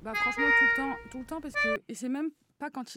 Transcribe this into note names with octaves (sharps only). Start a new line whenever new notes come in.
G#4
A#4
D5